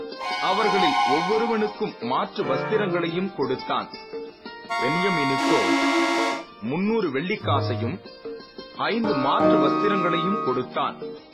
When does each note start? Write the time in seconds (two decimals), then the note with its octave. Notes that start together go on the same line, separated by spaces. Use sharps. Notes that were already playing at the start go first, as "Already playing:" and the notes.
0.19 F#5 G#5 A#5 C6
2.40 D3 F3 A#4 D5
2.84 F4
4.70 F5 A#5 C#6
5.38 C#4 E4
7.41 G#2
9.04 D4 G4 A#4 C#6 D#6
9.40 D#3 F#3 A#3